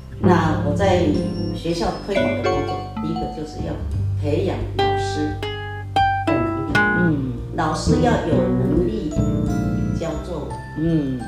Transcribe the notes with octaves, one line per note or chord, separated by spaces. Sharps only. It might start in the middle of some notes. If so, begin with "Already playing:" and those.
G#2 F3
B3 C#5 D5 E5 C7 D7
F4 G4 A4 C#5 F#5 C#6
F#5
A3
F#5
G4
G#4
G5
E4
G#3
E2 D#3 B3
B2 F#3
A#1 G#2 D3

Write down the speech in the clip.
那我在学校推广的工作，第一个就是要培养老师的能力，嗯。老师要有能力教作文，嗯。